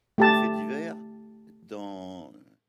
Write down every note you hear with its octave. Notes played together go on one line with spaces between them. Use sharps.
A3 G4 A5